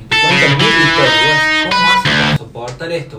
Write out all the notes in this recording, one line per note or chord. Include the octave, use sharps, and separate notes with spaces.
A4
C#3
E3
D#4
B4
D2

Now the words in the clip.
y te cuentan mil historias. Y vos decís, ¿cómo hace para soportar esto?